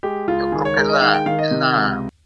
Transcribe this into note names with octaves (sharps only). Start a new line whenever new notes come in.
G#3 G4
C#2 F4
D#3 G#4
C#5
G#3 A#4
D#5
D#3 F5
G5
D#3 F5
D#5
C3
C#2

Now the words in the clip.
Yo creo que es la, es la